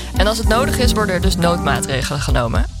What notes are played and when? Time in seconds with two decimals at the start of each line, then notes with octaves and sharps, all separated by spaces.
0.14 B3 C4 A#4
0.46 A2 C3 D#3 F#3 A#5
0.79 D#2 D#3 F3 A3
1.12 G1 C2 F#2 C#3
1.45 D2 G3 A#3 D4 G5